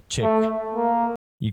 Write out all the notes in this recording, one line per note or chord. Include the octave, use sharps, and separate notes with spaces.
A3
A#3